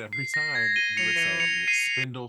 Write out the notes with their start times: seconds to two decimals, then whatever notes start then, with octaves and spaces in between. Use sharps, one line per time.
0.13 C7
0.34 A#6
0.55 G#6
0.76 D#7 G7
0.97 C#7 F7
1.18 C#7 F7
1.40 C#7 F7
1.68 C7 D#7